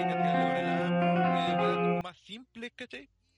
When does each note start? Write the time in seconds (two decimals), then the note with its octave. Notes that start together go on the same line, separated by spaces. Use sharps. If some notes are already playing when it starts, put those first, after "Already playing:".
Already playing: F3 F#4
0.11 F4
0.34 C4
0.56 F3
0.79 F3
1.02 F4
1.16 F#4
1.24 C4 F4
1.47 F3
1.59 G#4
1.70 F3